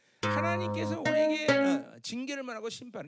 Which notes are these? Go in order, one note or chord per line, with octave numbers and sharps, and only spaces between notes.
G#2
D#4
C#4